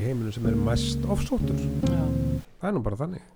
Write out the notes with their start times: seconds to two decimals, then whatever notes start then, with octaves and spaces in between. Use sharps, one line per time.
0.45 C#2 C#3 A#3
1.40 D2 C#3
1.83 D2 A#2 E3 C4